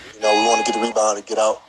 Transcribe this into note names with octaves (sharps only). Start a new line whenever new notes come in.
G#4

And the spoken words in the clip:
You know, we want to get the rebound and get out.